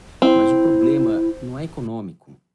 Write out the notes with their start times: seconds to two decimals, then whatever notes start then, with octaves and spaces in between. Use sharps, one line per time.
0.22 C4 E4